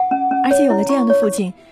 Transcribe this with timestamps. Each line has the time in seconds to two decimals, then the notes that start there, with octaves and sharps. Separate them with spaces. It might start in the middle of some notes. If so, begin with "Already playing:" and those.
Already playing: F#5
0.11 C#4
0.31 C#4
0.51 C#5
0.70 E4
0.89 C#6
1.10 C#5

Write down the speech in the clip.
而且有了这样的父亲，